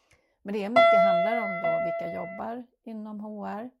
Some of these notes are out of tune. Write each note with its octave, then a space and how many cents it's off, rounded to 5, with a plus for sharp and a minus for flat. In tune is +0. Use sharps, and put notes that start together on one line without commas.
E5 +40
E5 +30